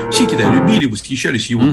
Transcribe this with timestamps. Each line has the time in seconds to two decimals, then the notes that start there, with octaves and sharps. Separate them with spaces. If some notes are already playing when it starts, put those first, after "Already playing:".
Already playing: C2 A#2 A#4
0.14 A4
0.44 G1 F2 C3 G4